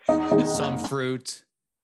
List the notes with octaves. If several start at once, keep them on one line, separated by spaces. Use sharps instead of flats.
E2 D#4
D#3 G#3 D#4
F#1